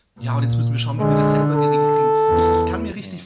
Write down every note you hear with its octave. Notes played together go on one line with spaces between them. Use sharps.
A#2
D3 G#3
A4
E2